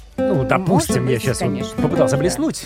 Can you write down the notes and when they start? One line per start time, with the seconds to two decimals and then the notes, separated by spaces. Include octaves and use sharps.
0.18 C4
0.89 A3
1.25 A3
1.43 G3
1.60 A3
1.78 B3
1.91 D4
1.96 C4
2.14 C4